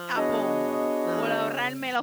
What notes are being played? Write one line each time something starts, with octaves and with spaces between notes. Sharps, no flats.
B3 D4 F#4 G#4 C#5 D#5